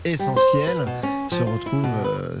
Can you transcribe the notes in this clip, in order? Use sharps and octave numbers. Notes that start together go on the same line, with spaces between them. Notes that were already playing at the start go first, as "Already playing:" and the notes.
G3
C5
B4
B2
C#4
F3
F4
E4
B2
B4